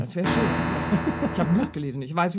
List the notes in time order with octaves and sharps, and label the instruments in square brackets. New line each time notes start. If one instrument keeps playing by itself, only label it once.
[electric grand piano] A#1 E2 D3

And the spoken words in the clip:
das wäre schön. Ja. Ich habe ein Buch gelesen, ich weiß,